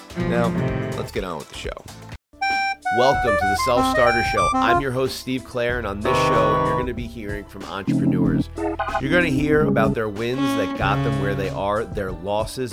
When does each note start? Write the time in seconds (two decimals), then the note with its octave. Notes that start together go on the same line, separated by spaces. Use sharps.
0.15 B1 F3
0.52 C#2 A2 C3 D#3
2.42 G5
2.86 F#5
3.27 D5
3.41 F#5
3.59 C6
3.76 C4
3.94 D#5
4.06 G5
4.37 D6
4.54 C4
4.67 F4
6.05 C3 D#3 B4 C#6
7.88 C#3 F3 A3 C4 C#4 D#4
8.58 E4 G#4 D#5 F5 F#5 A5
8.79 E5 G5 G#5 C6 D#6 F#6
9.05 C4 D#4
9.60 C#3 G3 G#3 C#4 G#4
10.35 C#4
10.79 C#3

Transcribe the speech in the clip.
Now, let's get on with the show. Welcome to the Self Starter Show. I'm your host, Steve Clare, and on this show, you're going to be hearing from entrepreneurs. You're going to hear about their wins that got them where they are, their losses,